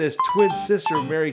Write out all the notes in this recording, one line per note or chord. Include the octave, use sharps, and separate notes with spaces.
C6
B5
A5
D2 D3 G3 G5
A5
B2 F#3 C4 B5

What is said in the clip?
his twin sister Mary